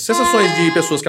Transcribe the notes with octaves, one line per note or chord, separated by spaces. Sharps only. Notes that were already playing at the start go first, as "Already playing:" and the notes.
F4
G#4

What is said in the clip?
Sensações de pessoas que